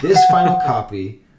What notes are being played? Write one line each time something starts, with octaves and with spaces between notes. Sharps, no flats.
F#5